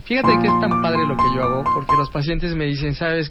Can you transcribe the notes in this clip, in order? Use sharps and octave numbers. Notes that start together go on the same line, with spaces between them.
A#2 F3 C6
C6
D6
C6
C6
D6
C6
C6